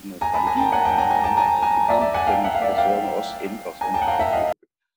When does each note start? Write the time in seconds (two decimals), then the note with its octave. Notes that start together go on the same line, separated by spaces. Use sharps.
0.21 G#5 A#5
0.34 A5 B5
0.47 G#5 A#5
0.59 G5 A5
0.72 F#5 G#5
0.85 G5 A5
0.98 G#5 A#5
1.11 G#5 A#5
1.24 G5 A5
1.37 G#5 A#5
1.62 G#5 A#5
1.88 D5 E5
2.01 D5 E5
2.14 F#5 G#5
2.27 F5 G5
2.44 E5 F#5
2.55 F5
2.61 D5 E5
2.78 F5 G5
3.81 G#5 A#5
3.94 G5 A5
4.02 F#5
4.07 F5 G5
4.19 E5 F#5
4.32 D#5 F5